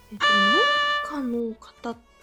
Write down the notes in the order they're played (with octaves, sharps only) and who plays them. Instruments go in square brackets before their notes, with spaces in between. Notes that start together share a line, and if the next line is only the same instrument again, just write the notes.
[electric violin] D5